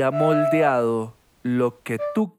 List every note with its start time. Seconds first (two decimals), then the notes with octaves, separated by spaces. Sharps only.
0.11 E5
1.98 D5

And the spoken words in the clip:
ha moldeado lo que tú